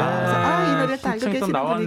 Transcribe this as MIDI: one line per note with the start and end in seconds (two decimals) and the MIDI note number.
0.23 0.90 69
0.23 0.90 77
0.23 0.90 87